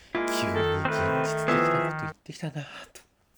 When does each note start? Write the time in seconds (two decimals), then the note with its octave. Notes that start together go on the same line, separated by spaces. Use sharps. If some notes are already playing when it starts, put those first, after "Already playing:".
0.15 G#3 A#3 E4 F4
0.54 D#3 A4
0.85 A3 C4 B4
1.48 E3 F3 B3 G#4 E5